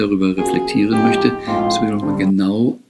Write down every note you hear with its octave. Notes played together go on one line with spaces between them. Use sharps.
F3 A#3 C#4 F#4 G#4 A#4
A2 F3 G#3 C4 D#4 G4
A2 F3 G#3 C4 D#4 F4
G2 D3 G3 C4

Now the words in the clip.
darüber reflektieren möchte, es wieder nochmal genau